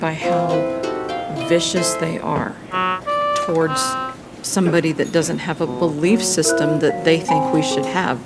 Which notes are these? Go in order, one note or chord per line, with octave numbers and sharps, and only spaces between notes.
A#3 C4 F4
C4 E4 A4 B4
D#4 F#4 G4 A4
F5 G5
E4 D5 D#5
A4 C5 E5 G#5
F#3
D5
C4
B2
F#3
E4 A#4 C5
F#3 F5
C4 G#5 B5
G#4